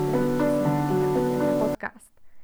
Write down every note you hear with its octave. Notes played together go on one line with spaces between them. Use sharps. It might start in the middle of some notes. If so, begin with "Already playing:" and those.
Already playing: D3 F#3
B3
D4
D3
F#3
B3
D4